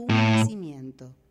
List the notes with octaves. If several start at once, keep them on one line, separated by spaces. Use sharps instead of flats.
A2